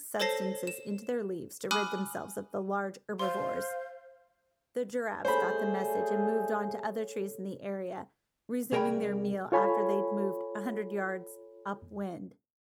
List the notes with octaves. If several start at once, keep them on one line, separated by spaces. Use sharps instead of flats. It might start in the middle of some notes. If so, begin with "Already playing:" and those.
A4 C5 C#5 A5 A#6 C7
E7
G#5 B5 D6 D#6 F6 F#6
C5 F5 C6
G3 A3 G#4 A4 C5 C#5 B5
C2 G#4 A#4 D#5 G5 B5
F4 A4 C#5 G#5 B5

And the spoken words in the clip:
substances into their leaves to rid themselves of the large herbivores. The giraffes got the message and moved on to other trees in the area, resuming their meal after they'd moved a 100 yards upwind.